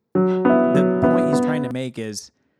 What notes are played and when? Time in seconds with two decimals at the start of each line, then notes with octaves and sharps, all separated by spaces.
0.15 F#3
0.45 B3 E4
0.74 F#3
1.03 B3 E4
1.33 B3